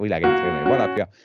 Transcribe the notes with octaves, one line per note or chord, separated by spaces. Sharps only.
A#3 F#4
C#4 F#4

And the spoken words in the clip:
világ egyik legnagyobb alapja,